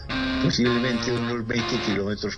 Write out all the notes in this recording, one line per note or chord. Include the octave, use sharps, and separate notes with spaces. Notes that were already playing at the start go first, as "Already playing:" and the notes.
A#2 C4
A#2
D2 F4